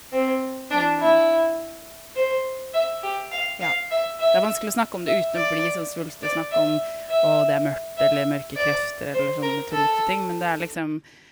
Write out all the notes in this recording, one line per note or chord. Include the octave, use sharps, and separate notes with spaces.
C4
D4
E4
C5
E5
G4
F5
F5
E5
E5
E5
D5
D5
E5
E5
E5
D5
C5
A#4
A4